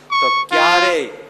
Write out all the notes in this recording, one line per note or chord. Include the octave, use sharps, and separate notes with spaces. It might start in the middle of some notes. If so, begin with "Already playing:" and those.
C#6
F4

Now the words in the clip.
તો ક્યારેય,